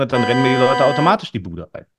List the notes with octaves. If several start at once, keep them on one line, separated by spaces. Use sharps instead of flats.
B3 B5 G6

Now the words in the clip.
und dann rennen mir die Leute automatisch die Bude rein.